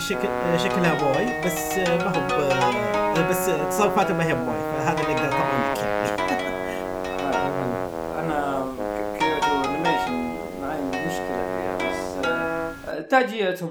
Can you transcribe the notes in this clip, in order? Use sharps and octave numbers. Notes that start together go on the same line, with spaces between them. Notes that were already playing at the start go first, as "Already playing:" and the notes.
Already playing: C#4
B2
G#4
F#4 A#4
D#3 G#4
F#4
F#4
E4
F#4
F#4
F#3 B3
C#4
C#4
B3
F#4 A#4
G#4 B4
G#3 E4
D#4
F#3 C#4
F#3
E3 C#4
D#3
E4
D#4
C#4
C#3 D#4
G#2
F#2 E4
F#4
E4
F#4
F#4
F#4 A#4
E2
F#2
G#2
F#2 A#4 C#5
F#4 A#4
F#2 G#4
F#4 A#4
E2 G#4
F#2
F#4
E4
E3 C#4